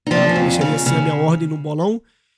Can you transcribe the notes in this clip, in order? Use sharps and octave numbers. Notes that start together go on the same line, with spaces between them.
D#4
F3 D4
C#4
F2
C#3
C#3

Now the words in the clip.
tá? Deixaria assim a minha ordem no bolão.